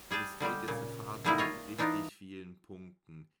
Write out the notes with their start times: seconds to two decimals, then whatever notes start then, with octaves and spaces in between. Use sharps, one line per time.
0.11 G3 G#4 G5 A5
0.40 D3 G3 G#3 G4
0.68 A#2 C#3
1.24 D3 D#3 G3 G#3 A#3 E4
1.38 F4 C#5 D#5
1.78 E3 D4 D#4 F4